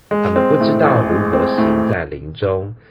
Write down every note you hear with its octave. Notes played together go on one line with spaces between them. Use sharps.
G#3
C4
A2
A1
G#3
C4
A2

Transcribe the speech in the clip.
他们不知道如何行在灵中，